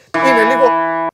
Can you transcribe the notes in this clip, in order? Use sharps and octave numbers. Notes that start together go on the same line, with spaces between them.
E3